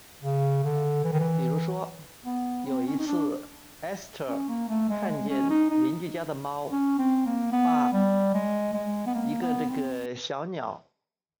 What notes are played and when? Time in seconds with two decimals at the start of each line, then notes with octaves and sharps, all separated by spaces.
0.23 C#3
0.64 D3
1.04 E3
1.12 D#3
1.20 E3
2.25 B3
2.66 C4
2.87 C#4
2.99 D#4
3.07 D4
4.28 C#4
4.49 A#3
4.69 A3
4.89 G#3
5.10 G#3
5.30 C#4
5.50 D#4
5.70 D#4
6.72 C#4
6.99 C4
7.26 A#3
7.53 B3
7.93 G3
8.34 G#3
8.74 G#3
9.07 B3
9.15 A#3
9.42 B3
9.69 C4